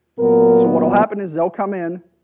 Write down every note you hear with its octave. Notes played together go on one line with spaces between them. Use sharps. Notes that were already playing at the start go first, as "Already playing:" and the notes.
A#2 F#3 B3 A#4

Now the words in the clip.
So what will happen is they'll come in,